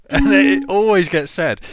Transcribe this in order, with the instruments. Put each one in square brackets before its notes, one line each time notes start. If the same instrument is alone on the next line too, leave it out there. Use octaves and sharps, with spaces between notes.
[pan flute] C#4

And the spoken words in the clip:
And it always gets said.